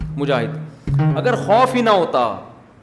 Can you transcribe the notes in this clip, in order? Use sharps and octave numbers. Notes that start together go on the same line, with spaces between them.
D#3
C#3
D#3
C#3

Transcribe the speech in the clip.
مجاہد اگر خوف ہی نہ ہوتا